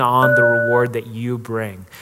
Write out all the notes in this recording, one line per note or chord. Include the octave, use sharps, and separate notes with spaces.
D5 F#6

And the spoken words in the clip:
on the reward that you bring,